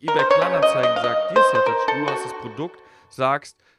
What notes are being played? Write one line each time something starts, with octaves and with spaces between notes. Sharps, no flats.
A#4
C5
C#5
C#3 F#3
D#5
D#5
F5
D#5
C5
C5
A#4
A4
F#4